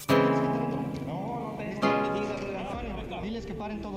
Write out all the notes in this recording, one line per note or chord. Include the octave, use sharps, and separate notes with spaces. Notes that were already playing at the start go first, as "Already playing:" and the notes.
C#3 E3 G#3 C4 E4
B2 G#3 C#4 F4 G#4